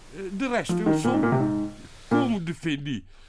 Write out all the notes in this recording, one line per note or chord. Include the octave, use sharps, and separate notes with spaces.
F3
D#3
A#2
G#2
A#2
C3
G#2
A#2